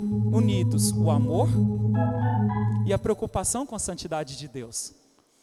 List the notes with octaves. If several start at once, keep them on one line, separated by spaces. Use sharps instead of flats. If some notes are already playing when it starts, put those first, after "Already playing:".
Already playing: G#3
A2
B3
A2
G#3
A2
B3
A2
G#3
A2
B3 E5 G#5
A2 G#5
F#5 A5
G#3
G#5 B5
A2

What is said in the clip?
unidos o amor e a preocupação com a santidade de Deus.